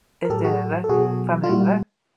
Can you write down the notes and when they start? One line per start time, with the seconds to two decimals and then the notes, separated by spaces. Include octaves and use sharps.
0.25 A#4
0.30 A2 F#3 G4 A4
0.44 F#4 G#4
0.84 A4
0.89 B2 F#3 F#4 G#4
1.43 F4
1.49 A#2 G3 E4 F#4